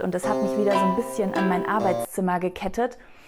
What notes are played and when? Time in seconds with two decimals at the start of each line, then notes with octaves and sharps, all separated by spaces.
0.23 C3
0.71 E5 G5 B5
1.35 E4 G4
1.80 A#2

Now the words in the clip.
Und das hat mich wieder so ein bisschen an mein Arbeitszimmer gekettet.